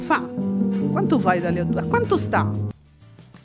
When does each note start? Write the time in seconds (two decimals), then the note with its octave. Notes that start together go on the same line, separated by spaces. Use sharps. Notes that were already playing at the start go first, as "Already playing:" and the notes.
Already playing: F3 B3
0.16 B3
0.37 G3
0.60 A#3
0.81 D3
1.03 A#3
1.26 A#3
1.47 E2
1.70 A#3
1.91 G#2
2.13 G#2
2.36 G#2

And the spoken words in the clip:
fa. Quanto fa Italia 2? A quanto sta?